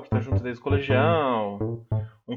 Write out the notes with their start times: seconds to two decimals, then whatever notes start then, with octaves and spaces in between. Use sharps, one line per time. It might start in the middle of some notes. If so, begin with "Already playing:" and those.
0.12 A2
0.32 G2
0.70 G2
0.90 A2
1.61 A2
1.67 A#2
1.92 A2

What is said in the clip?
que está junto desde o colegial, um